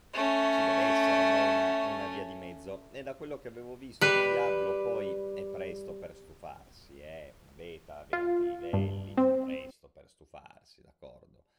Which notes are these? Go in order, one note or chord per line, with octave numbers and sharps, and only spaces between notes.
A3 C#4
G3 B4
F4
G2
C4